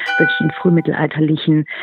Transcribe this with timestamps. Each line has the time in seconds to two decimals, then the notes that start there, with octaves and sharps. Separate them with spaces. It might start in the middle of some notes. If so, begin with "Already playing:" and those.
0.06 B4 G5 F#6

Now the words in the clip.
wirklich in frühmittelalterlichen